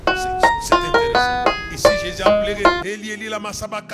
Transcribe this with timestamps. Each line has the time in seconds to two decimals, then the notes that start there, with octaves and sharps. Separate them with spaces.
0.07 F#4
0.43 A#5
0.72 F4
0.94 A#4
1.15 B3
1.46 G#4
1.85 D5
2.26 G#3
2.65 F4